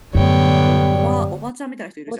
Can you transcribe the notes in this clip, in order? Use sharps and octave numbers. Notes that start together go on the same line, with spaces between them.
F#2 A2 D3 G3 B3 C#5 G5